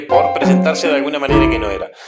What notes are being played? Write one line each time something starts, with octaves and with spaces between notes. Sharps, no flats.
C5 F5 G5
F#3 C#4
C#4
G#1 D2 E4 A4 A#5 D6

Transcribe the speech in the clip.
Por presentarse de alguna manera que no era.